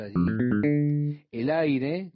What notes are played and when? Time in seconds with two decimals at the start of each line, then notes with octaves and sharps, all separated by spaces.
0.16 F2
0.28 A2
0.39 B2
0.51 G#2
0.63 D3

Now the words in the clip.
allí, el aire